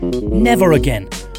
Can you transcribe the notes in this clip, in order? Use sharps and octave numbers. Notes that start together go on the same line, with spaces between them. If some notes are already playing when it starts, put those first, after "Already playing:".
F2
B2
G#2
A2
B2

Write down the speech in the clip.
Never again.